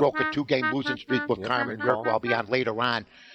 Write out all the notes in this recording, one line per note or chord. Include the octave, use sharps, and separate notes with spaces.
D#4
D#4
D4
D4
C#4
D4
D#4
G4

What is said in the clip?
broke a two game losing streak with Carmen great call. York. I'll be on later on.